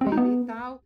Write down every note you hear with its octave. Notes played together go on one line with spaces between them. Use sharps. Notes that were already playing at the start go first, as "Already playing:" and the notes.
C4
G#3
D#4
B3